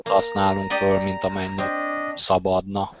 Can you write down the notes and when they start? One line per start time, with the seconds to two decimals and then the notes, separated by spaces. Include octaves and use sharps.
0.06 A#3 A#5
0.70 G4 D5 D#5
1.58 C4 D4 D#5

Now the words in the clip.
használunk föl, mint amennyit szabadna.